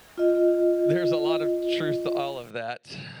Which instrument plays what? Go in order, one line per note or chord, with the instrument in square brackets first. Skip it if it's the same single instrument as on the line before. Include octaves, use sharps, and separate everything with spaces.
[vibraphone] F4 D#5